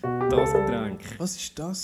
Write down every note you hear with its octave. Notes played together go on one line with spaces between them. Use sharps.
B2 F#4
G4
C#2
A4
G3 A4